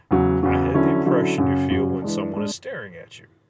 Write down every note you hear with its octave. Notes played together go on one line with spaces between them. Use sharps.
E2 C#3 F#3
E2 C#3 F#3
D3 F#3 C#4 E4
D3 F#3 C#4 E4
F#2 C#3 F#3 C#4
F#2 C#3 F#3 C#4
E3 G#3 D4
G#3 D4